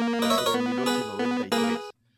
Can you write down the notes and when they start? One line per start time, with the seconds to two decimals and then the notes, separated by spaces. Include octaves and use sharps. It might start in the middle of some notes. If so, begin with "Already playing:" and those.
Already playing: A#3
0.22 B4 D#5
0.30 C#5 E5
0.38 B4 D#5
0.46 A#4 C#5
0.54 B3
0.86 G#4 B4
1.19 B3
1.52 A#3 G#4 B4